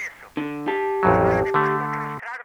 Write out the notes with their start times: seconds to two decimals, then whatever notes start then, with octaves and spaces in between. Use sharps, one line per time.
0.37 D3
0.68 G4 A5
1.03 A1 F2 F#3
1.54 D3 A3